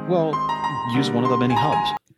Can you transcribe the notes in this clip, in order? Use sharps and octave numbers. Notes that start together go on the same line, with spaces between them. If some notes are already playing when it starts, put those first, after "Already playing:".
Already playing: D#3 G#3 C4
C6
A#5
A#5
D3 G3 A#3
C6
G#5
A#5
G#5